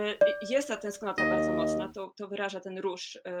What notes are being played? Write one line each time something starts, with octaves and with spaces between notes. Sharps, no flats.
D5
D#2 D#5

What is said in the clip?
jest ta tęsknota bardzo mocna, to, to wyraża ten róż